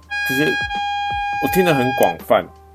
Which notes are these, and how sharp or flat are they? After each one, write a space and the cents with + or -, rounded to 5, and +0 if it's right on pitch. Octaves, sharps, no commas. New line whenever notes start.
G#5 -25
G#5 -35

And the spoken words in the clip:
这些我听得很广泛，